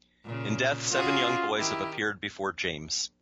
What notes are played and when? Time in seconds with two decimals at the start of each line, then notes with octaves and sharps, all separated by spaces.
0.24 A#2 C#3
0.93 C#4 F4 F#4 G#4
1.57 D#3 E4 G4